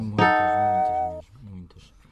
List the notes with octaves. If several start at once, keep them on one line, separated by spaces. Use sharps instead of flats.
D#4 A4 F#5